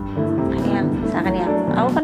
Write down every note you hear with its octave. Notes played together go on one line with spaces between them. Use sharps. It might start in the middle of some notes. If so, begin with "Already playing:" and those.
Already playing: G2
D3 A3 E4
C3
E3 G3 B3
D3
A3 E4
F#3
A3 D4 A4 D5
B2